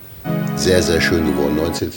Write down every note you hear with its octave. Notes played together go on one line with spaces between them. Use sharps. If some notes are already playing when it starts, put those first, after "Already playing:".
C#3 E3 G#3 D#5 F#5
E5 G#5
C#3 F#3 A3 C#4 G#5 B5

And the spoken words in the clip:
Sehr, sehr schön geworden. 19.